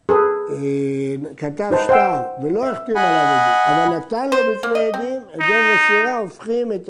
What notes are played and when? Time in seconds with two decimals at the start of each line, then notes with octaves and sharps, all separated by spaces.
0.09 G#4 A4 B4 D#6
1.71 D#4 B4 C5 A5
1.89 C5 F#5 G5 E6
2.63 E5
2.95 D#5 F#5 G#5 B5
4.32 C5
4.63 A#3
4.75 D#5
4.94 C4
5.40 D#4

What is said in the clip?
אה, כתב שטר ולא החתים עליו עדים, אבל נתן לו בפני עדים, עדי מסירה הופכים את